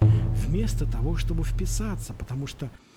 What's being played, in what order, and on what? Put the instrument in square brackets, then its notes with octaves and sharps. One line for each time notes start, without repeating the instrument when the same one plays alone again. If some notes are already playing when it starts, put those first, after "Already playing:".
[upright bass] E1 G#3 [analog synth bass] A2